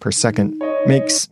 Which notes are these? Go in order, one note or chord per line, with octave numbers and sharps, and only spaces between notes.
D#4
C#5 D#5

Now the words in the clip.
per second, makes